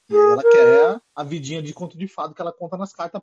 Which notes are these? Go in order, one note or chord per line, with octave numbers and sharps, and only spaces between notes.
G#4
A#4